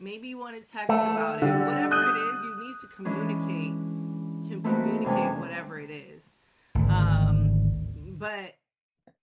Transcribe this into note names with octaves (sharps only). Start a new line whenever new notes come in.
A3
D3 G3
D#6 F#6 G6 D#7
E3 G#3 C#4 D4
A3 A#3 C4 D#4 F#4 B4
E2 C3 G3 G#3 C#4 G#5
G#1 D2